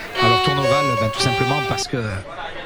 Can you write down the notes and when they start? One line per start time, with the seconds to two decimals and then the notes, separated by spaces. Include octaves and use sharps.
0.16 F#4
0.61 C#5
1.16 G4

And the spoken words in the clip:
Alors tourne ovale, ben, tout simplement parce que